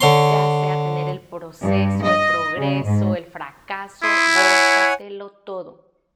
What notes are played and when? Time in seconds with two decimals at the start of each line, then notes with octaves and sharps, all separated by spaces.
0.01 D3 C#5 C6
1.61 G2
2.05 D#5
2.56 C#3
2.85 G#2
4.03 E4 C6 D#6
4.36 C#5 F#5 G#5